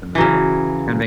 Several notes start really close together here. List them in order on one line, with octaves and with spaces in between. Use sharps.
E3 F#3 C#3